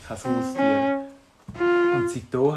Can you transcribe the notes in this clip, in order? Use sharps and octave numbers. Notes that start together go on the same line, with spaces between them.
C4
C#4
F4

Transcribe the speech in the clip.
kein Haustier. Und seitdem